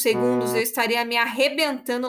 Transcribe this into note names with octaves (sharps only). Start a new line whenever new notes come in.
B2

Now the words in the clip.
segundos eu estaria me arrebentando